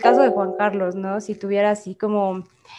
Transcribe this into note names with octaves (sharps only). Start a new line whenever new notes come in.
F#4 G#4 C5 D5 F#5 G5